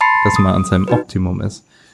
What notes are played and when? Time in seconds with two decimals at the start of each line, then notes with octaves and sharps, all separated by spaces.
0.01 A5 B5 C6 A6 C7 C#7
0.36 D#6
0.88 D#4 F#4 B4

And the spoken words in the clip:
dass man an seinem Optimum ist.